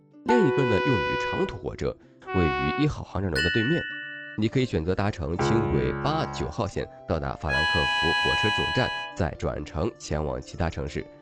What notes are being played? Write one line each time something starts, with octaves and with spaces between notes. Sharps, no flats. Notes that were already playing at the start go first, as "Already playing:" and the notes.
F#4 B4 A5
F#4
F#6 A6 A#6 E7 F#7
C#2
G#5 B5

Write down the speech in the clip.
另一个呢用于长途火车，位于一号航站楼的对面。你可以选择搭乘轻轨八九号线到达法兰克福火车总站，再转乘前往其他城市。